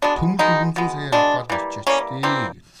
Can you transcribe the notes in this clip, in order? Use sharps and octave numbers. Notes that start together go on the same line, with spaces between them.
B2 G#3 B3 D4
B2 G#3 B3 D#4
B2 G#3 B3
B2 G#3 B3 D4
E3 G3 A#3
E3 G3 A#3 C#4
E3 G3 A#3 C4